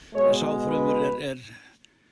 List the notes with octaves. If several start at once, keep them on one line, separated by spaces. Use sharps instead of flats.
B2 G#3 B3 C#5
B4